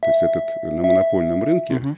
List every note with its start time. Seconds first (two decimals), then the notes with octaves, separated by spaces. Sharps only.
0.03 E5
0.84 E5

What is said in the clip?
То есть этот на монопольном рынке угу.